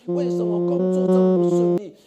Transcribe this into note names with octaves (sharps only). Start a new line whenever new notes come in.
F3
F#3
F#3
F3
F3